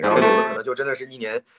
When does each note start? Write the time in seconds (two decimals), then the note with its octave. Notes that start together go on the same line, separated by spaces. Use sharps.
0.03 G#2
0.09 F3
0.16 C3
0.22 A3